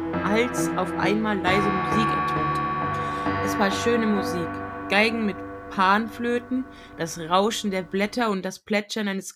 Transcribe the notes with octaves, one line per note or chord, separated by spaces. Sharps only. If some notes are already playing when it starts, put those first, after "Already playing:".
Already playing: F1 E3
F2
E3
E3
D2
D2
D2
G2
G2
G2
B3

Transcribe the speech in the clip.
als auf einmal leise Musik ertönte. Es war schöne Musik, Geigen mit Panflöten, das Rauschen der Blätter und das Plätschern eines